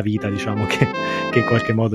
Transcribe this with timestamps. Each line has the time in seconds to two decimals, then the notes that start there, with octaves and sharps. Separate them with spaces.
0.15 C2 B2 G3 C4 G4
0.54 A4
0.93 G2 E3 A3 C4 C5
1.30 D#5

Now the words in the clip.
vita, diciamo, che, che in qualche modo